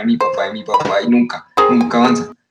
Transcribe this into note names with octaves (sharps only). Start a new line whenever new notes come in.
C5
B5
C4 G#4 A#4
G#5
G#3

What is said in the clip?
y mi papá, y mi papá, y nunca, nunca avanza.